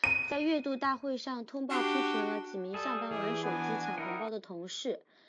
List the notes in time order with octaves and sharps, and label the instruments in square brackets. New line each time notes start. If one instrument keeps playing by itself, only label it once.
[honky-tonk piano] D#7
[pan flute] D4 [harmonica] F#4 [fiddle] G4
[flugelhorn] G3 [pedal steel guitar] G#4 E5 [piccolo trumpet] A4
[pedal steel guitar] E3 [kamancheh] G4 E5 [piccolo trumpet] G#4
[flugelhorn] B3 [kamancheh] D4 F#4 [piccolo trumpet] G#5
[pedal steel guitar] D#4 F#5 G5 [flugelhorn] E4 [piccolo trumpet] A#4